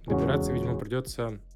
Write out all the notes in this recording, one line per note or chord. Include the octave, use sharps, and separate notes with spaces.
E2 C#3 G#3 C#4 F#4